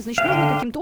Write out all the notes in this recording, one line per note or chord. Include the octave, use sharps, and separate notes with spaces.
F5
D3 G5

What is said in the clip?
значит, нужно каким-то